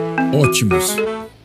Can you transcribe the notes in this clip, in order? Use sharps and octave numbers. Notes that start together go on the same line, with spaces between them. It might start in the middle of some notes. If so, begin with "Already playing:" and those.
Already playing: E3 A4
C4
F#4
F#3 F#4
G#3
A4
A3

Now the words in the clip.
ótimos.